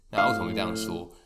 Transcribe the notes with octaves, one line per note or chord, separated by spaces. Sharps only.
A2 F5